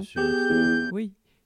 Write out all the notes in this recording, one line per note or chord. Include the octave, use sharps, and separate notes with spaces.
B3 G4 G#4 G6
E2